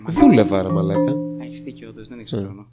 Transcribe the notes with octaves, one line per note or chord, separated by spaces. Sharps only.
D4 D#4 F#4 F5
E3
D4 C5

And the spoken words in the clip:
μαλάκα. δούλευα, ρε μαλάκα. Έχεις δίκιο όντως, δεν έχεις χρόνο.